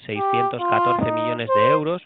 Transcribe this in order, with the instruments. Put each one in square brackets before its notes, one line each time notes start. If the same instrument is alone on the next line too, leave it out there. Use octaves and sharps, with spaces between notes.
[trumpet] G4
F4
D#4
C5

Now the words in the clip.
614 millones de euros,